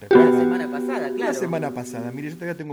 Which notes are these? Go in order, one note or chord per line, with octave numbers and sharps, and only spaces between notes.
B3 F#4 G4